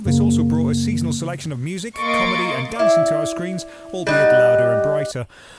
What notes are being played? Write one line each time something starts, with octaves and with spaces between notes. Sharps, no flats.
F#2 C#3 A#3
A#3 D#5 C6 C#6 A6 D7
E4 D5
G3 D#4 F#5